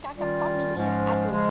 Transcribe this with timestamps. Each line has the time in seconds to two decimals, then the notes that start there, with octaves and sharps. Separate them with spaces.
0.17 D#3 G3 C#4 F4
0.74 G#2 F3 G#3 C#4
1.31 C#3 F3 G#3